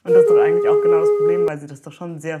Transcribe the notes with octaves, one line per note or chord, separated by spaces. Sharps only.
A#4
G#4